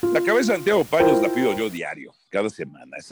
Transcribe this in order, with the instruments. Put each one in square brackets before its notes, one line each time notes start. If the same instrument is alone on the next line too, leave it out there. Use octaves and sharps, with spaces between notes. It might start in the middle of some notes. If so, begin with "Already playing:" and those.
[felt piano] F4
E4 F4 A#4 C5 G5